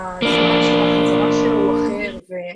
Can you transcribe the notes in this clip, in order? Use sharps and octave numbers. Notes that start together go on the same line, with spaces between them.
A#3 D4